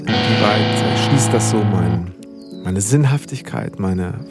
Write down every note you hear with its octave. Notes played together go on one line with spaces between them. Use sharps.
A2 B3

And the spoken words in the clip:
Inwieweit äh, schließt das so mein, meine Sinnhaftigkeit, meine